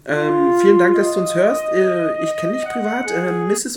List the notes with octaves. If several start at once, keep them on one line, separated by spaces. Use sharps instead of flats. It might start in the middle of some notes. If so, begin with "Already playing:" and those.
F4
D#5
F#5
G#4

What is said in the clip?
Ähm, vielen Dank, dass du uns hörst. Äh, ich kenne dich privat. Äh, Mrs.